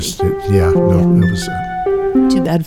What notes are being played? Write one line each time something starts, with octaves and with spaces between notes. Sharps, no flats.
G4
F3
A6
F#5
G4
C4